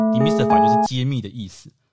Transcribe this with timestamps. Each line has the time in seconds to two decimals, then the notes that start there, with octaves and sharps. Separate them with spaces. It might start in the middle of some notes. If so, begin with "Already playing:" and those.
Already playing: A3
0.20 G#4
0.50 A3 G#5